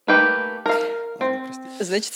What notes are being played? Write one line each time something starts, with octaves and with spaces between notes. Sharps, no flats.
A3 A#3 G4 B4
A#4 F5
C4